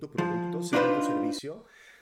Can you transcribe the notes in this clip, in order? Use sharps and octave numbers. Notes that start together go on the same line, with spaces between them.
F3
D4 D#4 F4 G#4 B4 C5